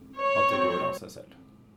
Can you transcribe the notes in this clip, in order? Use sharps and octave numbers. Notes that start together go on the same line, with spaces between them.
C#5
F#3 C4